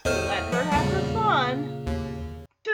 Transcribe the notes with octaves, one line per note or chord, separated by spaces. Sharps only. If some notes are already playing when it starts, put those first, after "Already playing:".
E2 A2 A3 C5 D#5 F6
F3 F#5
E2 A#2 C#3 G3 A#3
D#2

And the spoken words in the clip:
let her have her fun. So